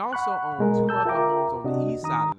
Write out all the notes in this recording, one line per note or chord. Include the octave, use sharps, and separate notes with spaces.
F#5 B5 C#6 F#6
B2 G#3 A#4
A5 E6 G6
F4 A#4 E5 G5 A#5 D6
C3 D4 F#4 D#5
D#3 A#5 D#6